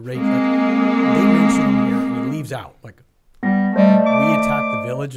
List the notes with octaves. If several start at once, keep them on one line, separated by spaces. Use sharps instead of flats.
G#3 A#3 C4
G3 B3 A#6
G3 A3 C5 D5 D#5
D6